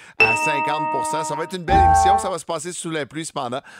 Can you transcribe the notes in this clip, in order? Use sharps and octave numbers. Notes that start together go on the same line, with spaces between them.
D#4 A4 E7
A#1 E2 A3 G5